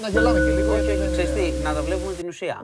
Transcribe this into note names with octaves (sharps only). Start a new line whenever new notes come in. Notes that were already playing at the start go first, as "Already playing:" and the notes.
C2 D#4 C5 F#6